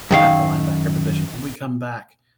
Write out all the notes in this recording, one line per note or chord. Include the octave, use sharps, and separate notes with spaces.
F#2 D#3 F5